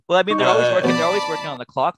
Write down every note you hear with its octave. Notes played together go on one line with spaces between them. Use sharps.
D#4 C#6
B2 D5 A5 B5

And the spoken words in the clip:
Well, I mean, they're always uh, working. They're always working on the clock.